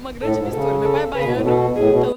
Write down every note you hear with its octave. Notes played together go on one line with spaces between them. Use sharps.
A2 A4
G#2
B2
C#3 A4
A4
C#3 B4
B2
A2
B2 A4
A2 G#4
B2